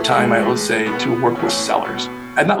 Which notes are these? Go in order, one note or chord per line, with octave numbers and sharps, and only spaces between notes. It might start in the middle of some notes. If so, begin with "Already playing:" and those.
Already playing: A2 E3 A3
G#3
A2 E3
B2 B3
A2 E3 C#4
B2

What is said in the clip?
time, I would say, to work with sellers. I've not